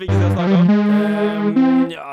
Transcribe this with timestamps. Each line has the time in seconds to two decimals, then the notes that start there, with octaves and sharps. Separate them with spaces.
0.08 G2
0.38 F3
0.47 G3
0.55 F3
0.68 G#3
1.56 C4